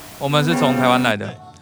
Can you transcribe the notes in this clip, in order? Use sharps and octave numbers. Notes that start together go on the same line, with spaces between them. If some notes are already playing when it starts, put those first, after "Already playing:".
B3
C#3 F3 G3